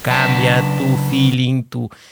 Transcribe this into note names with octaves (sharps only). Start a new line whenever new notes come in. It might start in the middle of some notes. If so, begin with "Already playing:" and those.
C#3 F#3 D4 B4 D5 A5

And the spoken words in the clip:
cambia, tu feeling, tu,